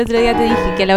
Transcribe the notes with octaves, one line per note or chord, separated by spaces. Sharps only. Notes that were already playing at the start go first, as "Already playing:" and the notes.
G#1 F#4
D#3 G#4
F#2 B4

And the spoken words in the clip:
otro día te dije que a la